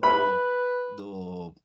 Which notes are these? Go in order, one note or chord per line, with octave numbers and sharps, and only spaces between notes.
B4 B5